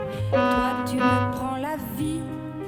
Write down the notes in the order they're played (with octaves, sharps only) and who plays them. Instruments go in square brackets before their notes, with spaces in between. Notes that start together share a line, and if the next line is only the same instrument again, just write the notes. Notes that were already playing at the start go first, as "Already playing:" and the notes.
Already playing: [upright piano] C5
[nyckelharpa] B3 [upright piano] C#5
[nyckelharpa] B3